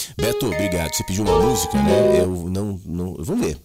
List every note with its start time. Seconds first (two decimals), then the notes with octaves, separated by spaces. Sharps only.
0.19 G#4
0.52 D#5 A#5 A6 C7 C#7
1.25 G#1 A4 A#4 G#5 A#5 D6
1.40 G5 G#5 B5
1.74 G#3 G#5
1.88 F#4 G4 B4 C5 D#5 B5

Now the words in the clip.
Beto, obrigado. Você pediu uma música, né? Eu não, não vamos ver.